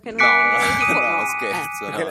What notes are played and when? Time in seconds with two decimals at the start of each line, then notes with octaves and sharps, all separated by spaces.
0.19 G#5 D6 F#6 B6 C#7 D7
0.81 D#6 D#7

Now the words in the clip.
che non no, eri in grado di por- no, no, scherzo. eh. no, no.